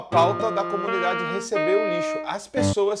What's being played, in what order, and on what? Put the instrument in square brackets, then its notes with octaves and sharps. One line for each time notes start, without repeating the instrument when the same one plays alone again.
[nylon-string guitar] A#2 E4 G4 [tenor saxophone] F3
[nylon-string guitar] D#5
[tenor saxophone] A#3
D#4
[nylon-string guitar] G2 D3 D4